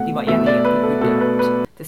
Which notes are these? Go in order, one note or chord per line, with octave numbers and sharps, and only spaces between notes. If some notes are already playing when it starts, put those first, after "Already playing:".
Already playing: B2 A3 F#5
B2 A3 E5
D5
B4
A4
B2 A3 A4
B4
B4